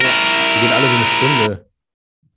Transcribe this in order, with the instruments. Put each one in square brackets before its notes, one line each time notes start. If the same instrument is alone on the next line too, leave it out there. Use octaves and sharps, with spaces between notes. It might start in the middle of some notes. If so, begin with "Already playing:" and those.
[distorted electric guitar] E4 A#4